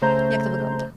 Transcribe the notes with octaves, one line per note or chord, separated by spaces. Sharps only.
C#3 A3 C5 A#5 G6